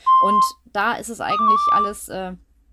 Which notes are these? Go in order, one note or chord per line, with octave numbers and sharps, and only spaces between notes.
C6
D#6
D6
C#6
D6